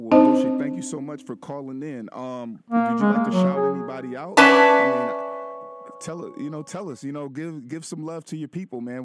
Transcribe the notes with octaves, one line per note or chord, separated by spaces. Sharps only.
C4 D4 D#4 C5 D#5 A5
A#3
G#3
A#3
F#3
G#4
C#4 B4 D5 E5 A5